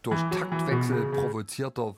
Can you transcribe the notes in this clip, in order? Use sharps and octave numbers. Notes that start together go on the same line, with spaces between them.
E3
F#3
E3
B2
C#3
C#3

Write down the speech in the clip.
durch Taktwechsel provozierter